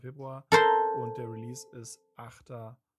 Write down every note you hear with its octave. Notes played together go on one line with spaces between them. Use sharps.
A4 A#4 C5 C6